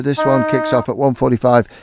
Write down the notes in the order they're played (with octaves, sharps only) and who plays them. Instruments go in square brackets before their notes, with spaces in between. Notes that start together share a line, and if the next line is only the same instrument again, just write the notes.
[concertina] D#4